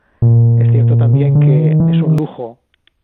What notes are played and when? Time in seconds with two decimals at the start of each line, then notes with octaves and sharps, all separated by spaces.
0.22 A#2
1.13 C#3
1.35 D3
1.57 D#3
1.80 E3
2.03 D#3